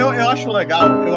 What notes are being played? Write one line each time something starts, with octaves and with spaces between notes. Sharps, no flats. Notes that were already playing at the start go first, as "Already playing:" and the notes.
Already playing: B2 G#3 D4
C3 G#3 D4 E6